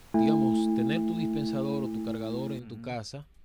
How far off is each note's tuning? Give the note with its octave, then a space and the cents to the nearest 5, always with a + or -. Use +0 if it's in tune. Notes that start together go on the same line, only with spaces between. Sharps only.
A3 +0 E4 +0 G#5 -40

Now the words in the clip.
digamos, tener tu dispensador o tu cargador en tu casa